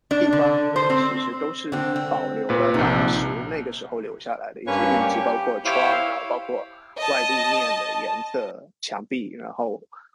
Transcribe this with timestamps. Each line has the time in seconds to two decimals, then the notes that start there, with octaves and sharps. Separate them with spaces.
0.11 D4
0.33 D3
0.76 C5
0.90 C4
1.72 D3 C4
1.96 C4
2.49 A#2 B4
2.74 A#1 C3 D#4
4.67 G2 A#3 C#4 B4 C#5 C#6
5.01 G4
5.65 E4 G4 C5 C#5 F5 G5
6.98 D#5 A5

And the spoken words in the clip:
地方其实都是。保留了当时那个时候留下来的一些印记，包括窗，然后包括外立面的颜色、墙壁，然后